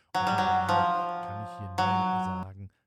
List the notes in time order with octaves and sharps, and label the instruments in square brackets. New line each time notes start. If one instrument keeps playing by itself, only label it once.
[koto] F#3
G3
F#3
F3
F#3